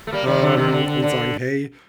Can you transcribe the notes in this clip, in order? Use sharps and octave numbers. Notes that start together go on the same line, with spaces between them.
A3
G3 A#3
D#3 G3
D3 F#3
C3 D#3
C3
D3
D3
D3